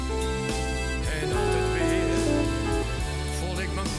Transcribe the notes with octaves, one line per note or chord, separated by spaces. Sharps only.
A4
F#4
G#4
F#4
E4
E4
D4
E4
G#4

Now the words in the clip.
En altijd weer voel ik me